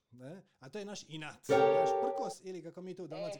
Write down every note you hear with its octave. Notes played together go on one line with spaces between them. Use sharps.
G4 A4 A#4 C#5 E5 G5